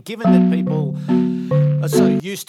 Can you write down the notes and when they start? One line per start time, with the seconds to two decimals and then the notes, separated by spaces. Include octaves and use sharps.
0.24 F#3 B3 F#4
0.67 D3
1.08 F#3 B3 F#4
1.51 D3
1.93 G3 B3 F#4 A4